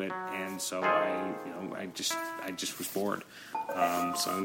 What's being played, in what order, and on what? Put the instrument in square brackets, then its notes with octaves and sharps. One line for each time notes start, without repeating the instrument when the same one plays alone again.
[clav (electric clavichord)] F#3
D#3 G#3 F4 G#4 A4 C5
E4
[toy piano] A5
C#5
F5
D#6
C6
D#6